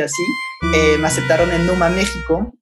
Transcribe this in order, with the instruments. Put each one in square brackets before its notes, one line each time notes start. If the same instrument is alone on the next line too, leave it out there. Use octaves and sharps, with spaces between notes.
[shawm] C6
[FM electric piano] D#2 F3 E4 [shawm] B4 [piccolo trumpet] D6
[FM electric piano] C3 F#3 [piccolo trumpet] A#4
[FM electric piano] B1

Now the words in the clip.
así, eh, me aceptaron en Numa, México.